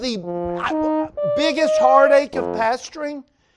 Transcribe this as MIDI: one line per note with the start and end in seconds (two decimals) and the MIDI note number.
0.24 0.58 53
0.70 1.02 63
1.18 1.50 74
1.59 2.19 75
2.33 2.56 41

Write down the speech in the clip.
the uh, biggest heartache of pastoring?